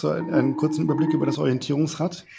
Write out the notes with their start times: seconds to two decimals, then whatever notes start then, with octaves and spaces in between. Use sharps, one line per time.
0.21 E4
0.34 D#4
0.61 D#4
0.88 E4
0.98 D#4
1.07 E4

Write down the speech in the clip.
so einen, kurzen Überblick über das Orientierungsrad?